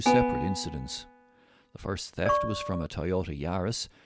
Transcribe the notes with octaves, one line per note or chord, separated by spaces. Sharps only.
B3 G#5
D5 C#6